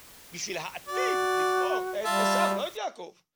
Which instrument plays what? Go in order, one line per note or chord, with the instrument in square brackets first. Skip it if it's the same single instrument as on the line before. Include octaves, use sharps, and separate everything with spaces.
[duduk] F#4 [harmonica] D5
[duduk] G3 [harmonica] F4 E5 A5